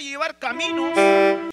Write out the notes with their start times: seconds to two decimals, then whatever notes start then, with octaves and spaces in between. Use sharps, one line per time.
0.52 E4
0.96 G3